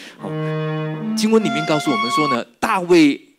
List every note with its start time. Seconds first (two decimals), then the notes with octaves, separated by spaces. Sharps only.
0.21 D#3
0.97 A3
1.43 F5
1.90 C#6